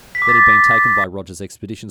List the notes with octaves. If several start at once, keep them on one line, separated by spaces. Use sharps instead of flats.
B6
D6
A6